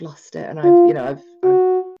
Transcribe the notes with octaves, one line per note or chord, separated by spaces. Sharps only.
F4
F#4